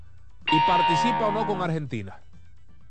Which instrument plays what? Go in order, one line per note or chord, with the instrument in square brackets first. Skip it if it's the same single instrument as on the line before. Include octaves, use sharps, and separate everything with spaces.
[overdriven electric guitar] D#2 A#5